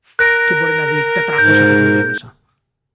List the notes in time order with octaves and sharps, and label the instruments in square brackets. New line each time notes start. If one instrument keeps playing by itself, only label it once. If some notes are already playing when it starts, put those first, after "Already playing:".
[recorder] A#4 [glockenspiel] F#6 A#6 D7
[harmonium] G#2 [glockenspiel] G6